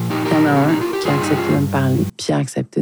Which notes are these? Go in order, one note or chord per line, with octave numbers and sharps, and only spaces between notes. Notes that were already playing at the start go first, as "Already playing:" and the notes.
Already playing: A#2 F3
D#4 G4
G4 A#4
C#4
D#4
F4
G4
G2 F3 F4 G#4
D#4 G4
F4 G#4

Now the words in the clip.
Il y en a un qui a accepté de me parler, puis il a accepté